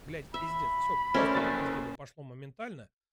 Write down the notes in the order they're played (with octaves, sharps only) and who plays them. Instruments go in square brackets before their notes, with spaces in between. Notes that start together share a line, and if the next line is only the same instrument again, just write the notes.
[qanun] E5 [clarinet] B5
[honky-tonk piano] A3 C5 D5 [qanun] C#4 A#4 E5
[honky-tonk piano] F#1 F2 A6